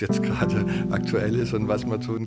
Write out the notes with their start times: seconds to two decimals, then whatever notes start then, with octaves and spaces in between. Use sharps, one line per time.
0.09 B2 G3 A3
0.31 C2
0.42 F3 G3
0.53 C2
0.75 B2
0.96 B2
1.18 C2
1.40 C2
1.62 B2
1.83 B2